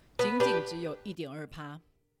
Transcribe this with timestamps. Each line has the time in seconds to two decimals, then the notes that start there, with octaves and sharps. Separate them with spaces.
0.19 B3
0.40 D4 G4 B4